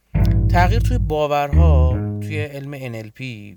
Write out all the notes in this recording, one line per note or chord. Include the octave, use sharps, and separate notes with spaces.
A1 G2 D3 E3
D#2
G#2